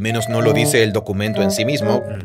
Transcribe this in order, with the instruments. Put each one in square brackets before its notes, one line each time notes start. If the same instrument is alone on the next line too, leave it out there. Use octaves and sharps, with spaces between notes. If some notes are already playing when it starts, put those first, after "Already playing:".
[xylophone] F5
E5
D#5
[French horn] D3 [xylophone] E5
[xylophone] E5
[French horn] G3 [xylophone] D#5
[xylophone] D5
[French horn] G#3 [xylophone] C#5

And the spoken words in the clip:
menos no lo dice el documento en sí mismo, Mm.